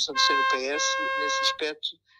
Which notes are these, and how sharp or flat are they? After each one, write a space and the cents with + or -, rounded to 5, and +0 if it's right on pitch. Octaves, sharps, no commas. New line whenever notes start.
C5 +20
C5 +40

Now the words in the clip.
Santos ter o PS, nesse aspecto,